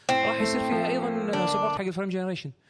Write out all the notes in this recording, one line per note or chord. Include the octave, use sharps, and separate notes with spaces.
A2 C4
A3
F3
A#3
D3 D4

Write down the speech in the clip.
راح يصير فيها أيضا support حق ال frame generation